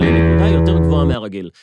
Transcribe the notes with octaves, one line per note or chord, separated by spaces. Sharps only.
E2